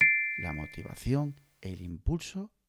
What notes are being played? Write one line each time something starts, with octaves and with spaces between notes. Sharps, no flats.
A6 C7 D7